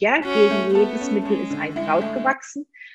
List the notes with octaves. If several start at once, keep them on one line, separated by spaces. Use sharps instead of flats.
C#4 F#4
A3
B3 A4
C#4
G#3 C#4
D3
G#3 E4
A3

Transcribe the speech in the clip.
Ja, gegen jedes Mittel ist ein Kraut gewachsen,